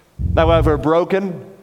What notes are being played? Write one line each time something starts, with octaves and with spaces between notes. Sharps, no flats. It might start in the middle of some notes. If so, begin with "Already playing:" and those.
C2 F2
E1 A#1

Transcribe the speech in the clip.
however broken,